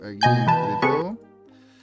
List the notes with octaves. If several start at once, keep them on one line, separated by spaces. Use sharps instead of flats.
B2 D#5 G#5 G6
E3 B4 A5
C3 G#4 A4 B4 C#6